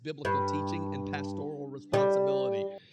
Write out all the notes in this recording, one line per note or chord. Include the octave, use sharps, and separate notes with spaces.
G2
G3